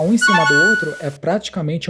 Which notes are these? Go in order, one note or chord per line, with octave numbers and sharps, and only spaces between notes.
F#6
C#6
A5
C#6
F#6